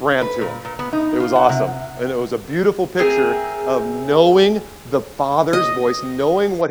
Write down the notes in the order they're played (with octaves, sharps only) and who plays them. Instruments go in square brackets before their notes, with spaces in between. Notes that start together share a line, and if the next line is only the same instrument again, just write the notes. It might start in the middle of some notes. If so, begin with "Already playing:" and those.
[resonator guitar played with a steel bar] B4
A#2
A#2
B3
D#4
F4
F#5
C3
[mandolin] A3 C4 G#4 A#4
[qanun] D#5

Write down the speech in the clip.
ran to him. It was awesome. And it was a beautiful picture of knowing the Father's voice, knowing what